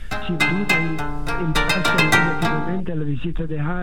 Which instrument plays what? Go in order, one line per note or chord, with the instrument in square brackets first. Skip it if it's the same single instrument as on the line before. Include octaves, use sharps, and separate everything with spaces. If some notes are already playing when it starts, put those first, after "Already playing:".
[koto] G#3 C4
D3 G#4 C5
G#3 C4 G#4 C5
D3
F3 A#3
D3 A#4 D5
C5 D#5
F3 A#3 A#4 D5
G#4 C5
D3 G4 A#4
F3 A#3